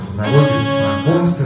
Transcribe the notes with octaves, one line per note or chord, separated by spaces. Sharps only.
C#4 C#5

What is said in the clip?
наводят знакомства,